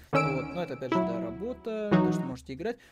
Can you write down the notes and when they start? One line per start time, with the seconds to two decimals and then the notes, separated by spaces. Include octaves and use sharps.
0.13 D3 D#3 C#4 E6 D7
0.92 F#3 E4
1.91 E3 F#3 D#4 F#4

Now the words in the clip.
Вот, но это, опять же, да, работа, то, что можете играть.